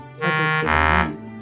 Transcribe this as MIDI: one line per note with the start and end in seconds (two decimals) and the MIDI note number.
0.20 0.60 51
0.63 1.01 39